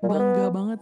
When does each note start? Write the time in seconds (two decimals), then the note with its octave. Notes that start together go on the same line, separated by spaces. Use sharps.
0.03 A#2
0.08 G#3
0.14 D#3
0.19 B3